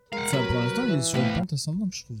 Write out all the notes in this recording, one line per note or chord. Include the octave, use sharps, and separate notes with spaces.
G#3 A#4 F5 F#5
C3 F#3 B4
E3
B1 A2 C4 B4 F5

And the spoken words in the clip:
Enfin, pour l'instant, il est sur une pente ascendante, je trouve.